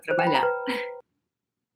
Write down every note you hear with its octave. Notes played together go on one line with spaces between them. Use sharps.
C5
G5
B5
A#5
B4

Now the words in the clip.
trabalhar.